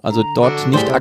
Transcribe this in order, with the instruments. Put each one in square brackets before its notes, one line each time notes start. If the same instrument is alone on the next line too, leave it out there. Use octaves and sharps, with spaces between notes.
[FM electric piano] D3 [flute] A#5
[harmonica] D4 F#4 [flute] A4
[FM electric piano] A2 G3 [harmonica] G#4 [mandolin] C5 B5 [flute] D5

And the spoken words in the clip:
also dort nicht War